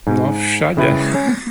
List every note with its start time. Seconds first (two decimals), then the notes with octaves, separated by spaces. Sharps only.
0.07 G#2
0.77 C#3 E4 B4 G5
1.15 C#4